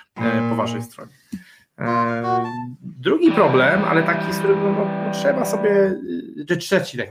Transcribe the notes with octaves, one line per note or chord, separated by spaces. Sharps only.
A#2
F4
F5
F#4
A5
E3 G3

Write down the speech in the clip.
e, po waszej stronie. E, drugi problem, ale taki, z którym no, no, no trzeba sobie, y, czy trzeci tak